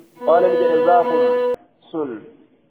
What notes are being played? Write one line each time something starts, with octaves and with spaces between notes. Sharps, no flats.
B3
B3